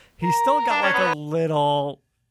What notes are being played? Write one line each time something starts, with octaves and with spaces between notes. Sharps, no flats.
A#4
A#4
D4
C#4
B3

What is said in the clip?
he's still got like a little